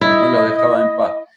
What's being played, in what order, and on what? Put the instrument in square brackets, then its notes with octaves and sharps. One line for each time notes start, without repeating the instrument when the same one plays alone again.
[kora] E4 [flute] D#5